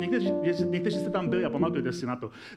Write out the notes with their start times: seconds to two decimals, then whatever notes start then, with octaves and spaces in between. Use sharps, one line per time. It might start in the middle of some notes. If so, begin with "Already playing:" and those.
Already playing: F4
0.26 D4
0.59 F3
0.93 D4
1.26 A#3
1.59 F3